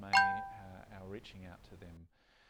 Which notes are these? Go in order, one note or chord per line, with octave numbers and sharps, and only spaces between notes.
G5 B5 G6